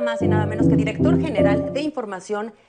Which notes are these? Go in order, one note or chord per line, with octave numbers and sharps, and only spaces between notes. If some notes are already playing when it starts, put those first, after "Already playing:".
Already playing: D5
G2 D3 F3
F2 C#3 E3
F2 C3 E3
F2 C#3 F3 D5